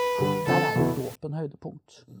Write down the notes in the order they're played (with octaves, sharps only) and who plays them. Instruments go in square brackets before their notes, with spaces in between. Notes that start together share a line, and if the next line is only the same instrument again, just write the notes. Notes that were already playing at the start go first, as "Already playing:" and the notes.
Already playing: [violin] B4
[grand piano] G2 D3 G3
[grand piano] D3 F3 C4 [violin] A4
[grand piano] E2 B2 B3 E4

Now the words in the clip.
der er jo dåpen høydepunkt.